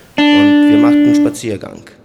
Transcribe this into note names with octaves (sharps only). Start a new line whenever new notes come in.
D4